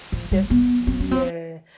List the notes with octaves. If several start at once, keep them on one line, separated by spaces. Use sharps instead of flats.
F3
G3
B3
C4
C#4
C4